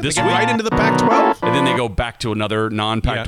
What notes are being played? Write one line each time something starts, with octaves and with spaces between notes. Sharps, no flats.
A#2 F4 A5
B2 D3 D#3 F#3 B3 A#4
A3 A#3 C#4 E4 F4 A4
F3 D4 B4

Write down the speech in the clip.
this they get week. right into the Pac-12. and then they go back to another non-Pac-12.